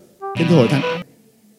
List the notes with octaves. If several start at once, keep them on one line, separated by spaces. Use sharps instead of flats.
G4
B2 G3
F3 D#4
B4